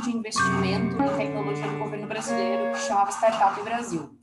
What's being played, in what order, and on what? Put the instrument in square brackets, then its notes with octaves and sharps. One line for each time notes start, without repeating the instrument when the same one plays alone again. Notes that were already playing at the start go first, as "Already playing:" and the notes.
[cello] F#2 C3 [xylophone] C#6 D6 G6
[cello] D3 [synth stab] C#4
[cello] A#3 [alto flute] C#5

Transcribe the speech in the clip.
de investimento em tecnologia do governo brasileiro, que chamava Startup Brasil.